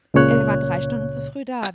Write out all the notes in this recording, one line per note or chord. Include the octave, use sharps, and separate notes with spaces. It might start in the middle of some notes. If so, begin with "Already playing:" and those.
C#2 A#2 C#3 C#5 F#6